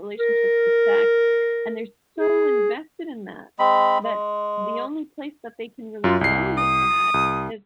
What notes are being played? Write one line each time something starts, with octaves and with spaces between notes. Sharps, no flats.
A#4
G#4
G#3 C4 B5
G#3
F#2 F4
C2 C7
D#6
C2